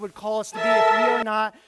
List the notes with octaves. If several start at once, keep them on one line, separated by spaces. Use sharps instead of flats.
A4 A#4 E5 A5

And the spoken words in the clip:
would call us to be if we are not